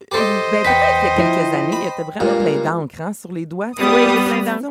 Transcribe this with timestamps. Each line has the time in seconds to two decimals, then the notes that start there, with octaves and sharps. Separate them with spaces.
0.11 G4 A4 C5 D#5
0.65 E2 B4 G5 B6
1.16 F3 E4
1.72 B5
2.20 G2 A#2 G#3 A#3 F4
3.77 G3 B3 D#6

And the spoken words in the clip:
ou ben peut-être il y a quelques années, tu as vraiment plein d'encre hein, sur les doigts. Ça, Oui, j'ai plein d'encre.